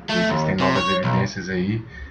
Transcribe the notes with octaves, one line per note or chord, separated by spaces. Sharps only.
A3
D#2
C3
C#5
B1